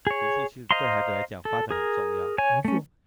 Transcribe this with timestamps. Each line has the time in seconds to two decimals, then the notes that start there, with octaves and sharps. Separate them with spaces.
0.07 G#4 C#5
0.71 C5 D#5 F5 A#5 C6
1.45 A4
1.71 G#4 A#4
2.38 C#5 G#5
2.65 A3 C#4